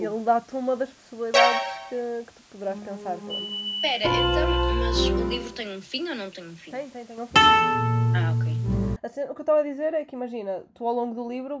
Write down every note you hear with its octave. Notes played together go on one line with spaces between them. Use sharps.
C#5 E5 G5 A#5 C#6
G#3
F#7
B1 F4 B4 C5 A5
F3 G3 C4
E2 A4
A#2
B1 A2 G3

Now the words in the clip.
Ele dá-te uma das possibilidades que, que tu poderás pensar, pronto. Espera, então, mas o livro tem um fim ou não tem um fim? Tem, tem, tem um fim. Ah, ok. Assim, o que eu estava a dizer é que imagina, tu ao longo do livro